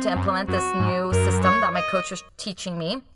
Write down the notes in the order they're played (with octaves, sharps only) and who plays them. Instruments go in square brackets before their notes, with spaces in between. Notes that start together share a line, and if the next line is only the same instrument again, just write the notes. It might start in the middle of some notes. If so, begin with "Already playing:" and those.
Already playing: [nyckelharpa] C4
[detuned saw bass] F#2
[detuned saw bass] F#2 [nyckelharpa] F#4
[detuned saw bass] G#2
[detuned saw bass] F#2 [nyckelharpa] A#4
[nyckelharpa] C#5
D#5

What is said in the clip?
to implement this new system that my coach was teaching me.